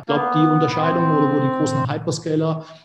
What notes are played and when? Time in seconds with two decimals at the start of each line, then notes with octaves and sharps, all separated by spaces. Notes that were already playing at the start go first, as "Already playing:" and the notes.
0.08 A#3
0.15 B3
0.71 B3
0.81 C4